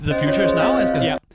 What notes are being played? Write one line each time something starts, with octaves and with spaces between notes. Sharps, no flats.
C#4 C5 D#5
F4 C#5
C5 D#5
G#4
C5 D#5
C4 C#5 F5
C4
F4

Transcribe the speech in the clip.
The future is now, Asger. Ja,